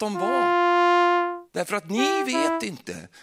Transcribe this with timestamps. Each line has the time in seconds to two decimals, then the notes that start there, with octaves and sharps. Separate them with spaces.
0.16 F4
1.98 G4
2.33 E4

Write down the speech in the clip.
dem vara. Därför att ni vet inte